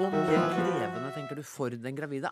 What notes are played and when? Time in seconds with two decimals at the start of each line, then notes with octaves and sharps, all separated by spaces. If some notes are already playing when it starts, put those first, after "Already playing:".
Already playing: F#4
0.12 D#3 E5
0.28 D#3
0.32 F3 B4
0.43 E3
0.52 F#4
0.58 F3
0.72 F#4
0.93 E5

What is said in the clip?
Og mer krevende, tenker du, for den gravide?